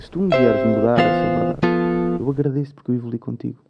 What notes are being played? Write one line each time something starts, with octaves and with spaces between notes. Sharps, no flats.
C4 G4 C5 E5
E3 B3 F4 C5 F5
F3 B3 F4 A4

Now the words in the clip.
Se tu me vieres mudar essa verdade, eu agradeço porque eu evolui contigo.